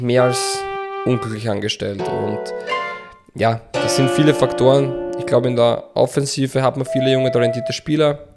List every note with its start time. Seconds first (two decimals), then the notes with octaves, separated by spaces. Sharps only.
0.17 G4
1.99 F#3 A3 B4
2.67 D5 F5 C6
3.74 F3 C#4 D4
6.87 E5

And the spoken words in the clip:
mehr als unglücklich angestellt. Und ja, das sind viele Faktoren. Ich glaube, in der Offensive hat man viele junge, talentierte Spieler.